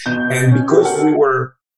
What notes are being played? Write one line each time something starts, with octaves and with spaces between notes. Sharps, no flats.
B2 G6
C#4
F#4 G4
A4 A#4 F#5